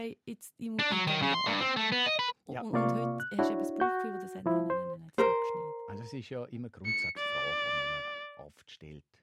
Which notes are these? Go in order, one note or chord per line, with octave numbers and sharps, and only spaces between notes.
D4
F#3
D#3
C#3
C6
G2
C4
A3
B3
D#5
B4
C3 A#3 F4 D5 F5 C#6
F#6
D4 E4 F#4 C#5
F#4 G6
F3 E4
C5
A#4 C5
C#7
D5